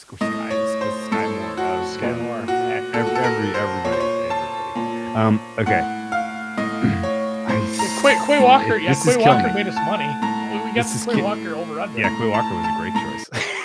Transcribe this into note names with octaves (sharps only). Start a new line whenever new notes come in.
A2 D#5
C#5
C5
A2 A4
F#4
A#2
F#4
A#2 A4
F#4
A4
A#4
C5
A#2 C#5
C5
C#5
A5
A#2
A2 F#5
F5
A2 D#5
C#5
A2 C5
A#5
A5
A2
A2 F#5
A5
A2 A#5
A2
A2 A#5
A5
A5
A2 A#5